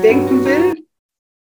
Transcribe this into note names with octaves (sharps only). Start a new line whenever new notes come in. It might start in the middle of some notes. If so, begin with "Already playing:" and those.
Already playing: F#3
G2
F#4
D#4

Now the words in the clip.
denken will,